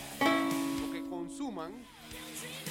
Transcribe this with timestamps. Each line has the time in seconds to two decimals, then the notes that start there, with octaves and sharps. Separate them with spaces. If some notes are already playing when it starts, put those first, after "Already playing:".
0.21 C#4 E4